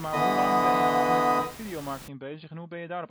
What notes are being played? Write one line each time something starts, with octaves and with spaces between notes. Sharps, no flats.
D3 E3 B3 D#5 B5 D#6